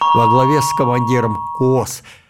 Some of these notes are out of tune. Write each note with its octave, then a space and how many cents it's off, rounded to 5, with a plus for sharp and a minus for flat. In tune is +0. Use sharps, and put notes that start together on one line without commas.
A#5 +30 C#6 +0